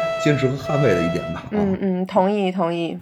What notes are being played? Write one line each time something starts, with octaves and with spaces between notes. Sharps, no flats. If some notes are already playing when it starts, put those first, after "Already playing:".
Already playing: E5
E5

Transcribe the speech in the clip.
坚持和捍卫的一点吧。嗯嗯，同意同意。